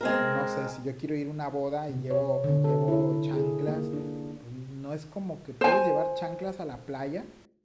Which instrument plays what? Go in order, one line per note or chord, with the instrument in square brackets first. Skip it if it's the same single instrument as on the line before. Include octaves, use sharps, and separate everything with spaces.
[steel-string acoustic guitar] G#3 C4 A#4
[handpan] C3
C#5
D3
A4
E4
G#4
A#3
D4
[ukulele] C5 G#5